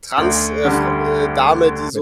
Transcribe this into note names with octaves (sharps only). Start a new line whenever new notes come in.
D2
D3 G3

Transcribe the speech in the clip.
Trans-Dame, äh, äh die so.